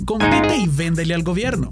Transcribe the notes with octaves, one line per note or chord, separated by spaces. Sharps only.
G#2 G#3 D#4 G#5
F4
G#4